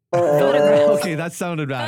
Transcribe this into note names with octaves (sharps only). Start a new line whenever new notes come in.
F3
D3
C#3
D3